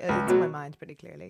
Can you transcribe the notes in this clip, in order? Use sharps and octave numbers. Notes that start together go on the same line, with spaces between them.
C#2
B2 F#3